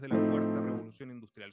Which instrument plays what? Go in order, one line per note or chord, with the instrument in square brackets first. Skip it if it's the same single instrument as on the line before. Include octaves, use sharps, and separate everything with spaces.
[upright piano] A2 F3 A3 C4 D#4